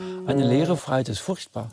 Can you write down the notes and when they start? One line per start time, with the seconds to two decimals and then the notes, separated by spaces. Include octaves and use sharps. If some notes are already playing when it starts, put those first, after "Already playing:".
Already playing: F#3
0.28 C#3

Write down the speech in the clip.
Eine leere Freiheit ist furchtbar.